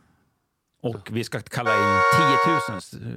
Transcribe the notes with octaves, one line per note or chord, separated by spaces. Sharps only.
A#4 C#5 F#5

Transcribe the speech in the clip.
Och vi ska kalla in 10 000 s-